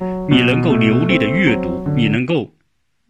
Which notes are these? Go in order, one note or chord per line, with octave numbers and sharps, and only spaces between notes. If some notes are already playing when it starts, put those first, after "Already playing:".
Already playing: F#3
B2
A3
C4
F#3
D3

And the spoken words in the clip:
你能够流利的阅读，你能够